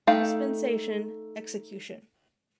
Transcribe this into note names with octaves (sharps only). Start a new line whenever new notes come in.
A3 D#4 F5 G5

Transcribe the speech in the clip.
dispensation, execution.